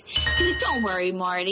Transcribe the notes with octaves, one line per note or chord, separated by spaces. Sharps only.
F#7
A#6
F#7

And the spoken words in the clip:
He's like, "Don't worry, Marty.